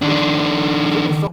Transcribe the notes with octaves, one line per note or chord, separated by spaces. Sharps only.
D#3 D4